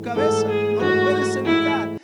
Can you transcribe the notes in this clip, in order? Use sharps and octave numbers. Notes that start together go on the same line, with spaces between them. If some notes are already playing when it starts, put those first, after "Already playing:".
Already playing: G#2 E3 A3
G#2 E3 A3 A4
G#4
G#2 E3 A3 F#4
G#2 E3 A3 E4